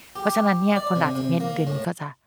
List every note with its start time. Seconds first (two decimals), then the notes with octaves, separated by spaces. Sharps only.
0.16 G4
0.76 D5
0.96 C3
1.15 C3
1.40 A#3
1.67 A2